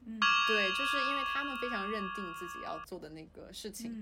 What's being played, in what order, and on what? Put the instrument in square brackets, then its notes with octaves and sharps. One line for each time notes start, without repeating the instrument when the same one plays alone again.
[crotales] C#6 D6 F6 G#6 F7 F#7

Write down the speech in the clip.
嗯，对，就是因为他们非常认定自己要做的那个事情。